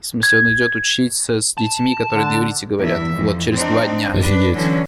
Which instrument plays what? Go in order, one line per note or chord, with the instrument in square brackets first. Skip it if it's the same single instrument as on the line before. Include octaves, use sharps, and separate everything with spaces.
[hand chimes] G#6
[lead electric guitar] A5
[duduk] D3
[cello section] E2 G2 E5
F2 E3
C4 D4 D#4
F#2 D4 B4
D3 E3 F#3 C#4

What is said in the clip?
В смысле, он идет учиться с детьми, которые на иврите говорят. Вот через два дня. Офигеть.